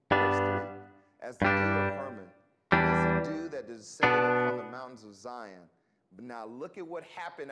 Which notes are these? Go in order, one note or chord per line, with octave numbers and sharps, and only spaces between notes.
G2 G3 B3 D4
G2 G3 D4
E2 E3 G3 D4
B2 B3 D4